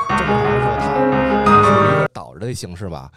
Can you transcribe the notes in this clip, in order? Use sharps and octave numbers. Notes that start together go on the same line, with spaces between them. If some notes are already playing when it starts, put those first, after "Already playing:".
Already playing: C#6
C#2
G#3
C#2
G#3
C#3
C4
C#2
G#3
G#2 D#6
G3 C#6
D#3 C#6